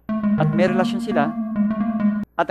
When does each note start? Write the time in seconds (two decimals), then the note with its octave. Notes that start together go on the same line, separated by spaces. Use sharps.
0.09 A3
0.23 G#3
0.38 D#3
0.53 G#3
0.68 A#3
1.11 A#3
1.21 A3
1.31 A#3
1.41 A3
1.56 G#3
1.70 A3
1.80 A#3
1.90 A3
2.00 G#3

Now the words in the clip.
At may relasyon sila, at